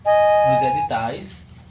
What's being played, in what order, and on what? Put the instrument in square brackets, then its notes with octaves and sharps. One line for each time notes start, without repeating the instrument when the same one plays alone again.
[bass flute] D#5 [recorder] G#5